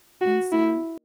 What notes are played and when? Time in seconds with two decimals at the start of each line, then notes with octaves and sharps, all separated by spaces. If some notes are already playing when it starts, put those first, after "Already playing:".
0.21 F#4
0.53 E4